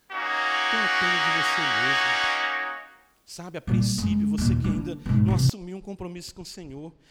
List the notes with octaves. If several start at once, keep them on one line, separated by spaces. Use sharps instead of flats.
A#3 C#4 D#4 F#4
A#2 G3
F#2 G#3
D#2 A#2
D3 D4
G#2 B2
C3 E3